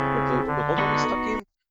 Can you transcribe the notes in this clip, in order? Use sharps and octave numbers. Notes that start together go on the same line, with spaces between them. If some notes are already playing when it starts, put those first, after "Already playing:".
Already playing: C#3 C4 E4 A4
D3
B3 D#4 F#4